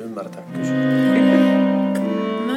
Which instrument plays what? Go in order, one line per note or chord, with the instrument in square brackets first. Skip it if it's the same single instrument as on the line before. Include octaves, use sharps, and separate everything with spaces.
[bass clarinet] F3
[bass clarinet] C#3 [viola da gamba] B3 C4 D#4
[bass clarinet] G3
[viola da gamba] A3 E4